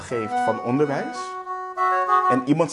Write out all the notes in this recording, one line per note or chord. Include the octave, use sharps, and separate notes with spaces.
E5
B3
F#5
F#4
B3
F#4
F#4
F#4 E5
C#5
F#4 G#4
F#4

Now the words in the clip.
geeft van onderwijs en iemand